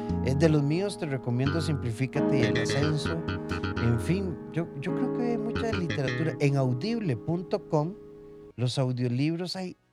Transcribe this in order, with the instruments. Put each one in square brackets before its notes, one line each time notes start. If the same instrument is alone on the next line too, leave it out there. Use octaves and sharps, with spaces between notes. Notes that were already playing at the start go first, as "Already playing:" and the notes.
Already playing: [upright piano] A#2 G#3 D#4 G#4
[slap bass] F2
F#2
[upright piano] D#2 D#3 G#3 D#4
[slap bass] B2
A#2
G#2
F#2
F2
F#2
F2
F#2
F2
[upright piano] D#3 G#3 C#4
[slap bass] F2
F#2
G#2
B2